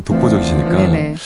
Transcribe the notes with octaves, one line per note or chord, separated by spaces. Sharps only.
D3 E3 F3 A3 C4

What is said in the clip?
독보적이시니까. 네네.